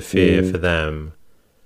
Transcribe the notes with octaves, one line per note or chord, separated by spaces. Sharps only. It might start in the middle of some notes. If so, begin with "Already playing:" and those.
F#2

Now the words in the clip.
fear for them,